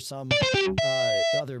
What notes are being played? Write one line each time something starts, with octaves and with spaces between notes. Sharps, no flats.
D5
C5
G4
E5